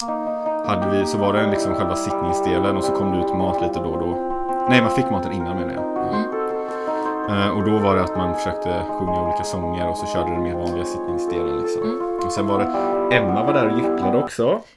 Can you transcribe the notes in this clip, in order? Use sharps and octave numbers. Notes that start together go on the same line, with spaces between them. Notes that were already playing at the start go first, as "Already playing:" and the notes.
Already playing: A#3
D#4
D#4
D#4
A#3
G4
D#4
D#4
G3
E4
G3
E4
G3
G3
E4
C4
G3
G3
G3
G3
F4
C4
C4
C4
C4
C4
C4
F4
C4
A#4
A#4
C4
D#4
F#4
C5
A4
A4
A4
D#4
C5
C5
C5
A4
A4
D#4
G#4
G#4
G#4
D#4
G#3
G#3
G#4
G#4
G#3
G#3
G#3
F4
F4
C4
C#5
C#5
F4
A4
A4
A4
C#5
F4
F4
E4
B3
G3
G3
G3
B3
E4
B3
G3
B3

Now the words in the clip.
hade vi, så var det liksom själva sittningsdelen och så kom det ut mat lite då och då. Nej, man fick maten innan menar jag. Ja. Mm. Eh, och då var det att man försökte sjunga olika sånger och så körde den mer vanliga sittningsdelen liksom. Mm. Och sen var det Emma var där och gycklade också.